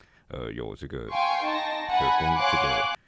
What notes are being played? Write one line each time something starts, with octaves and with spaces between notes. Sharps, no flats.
F5 G5 G#5 C6 C#6
D#4 A5 A#6
F#5 G#5 B5
C#5 F5 G#5 C6 D6 F#6